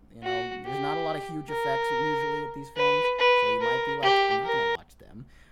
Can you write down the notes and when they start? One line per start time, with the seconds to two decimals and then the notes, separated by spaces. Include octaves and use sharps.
0.23 F#4
0.65 G4
1.50 A#4
2.76 B4
3.19 B4
3.61 A#4
4.03 G4
4.45 A#4